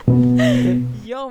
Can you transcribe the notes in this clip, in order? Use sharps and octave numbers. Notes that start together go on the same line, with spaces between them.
B2 B3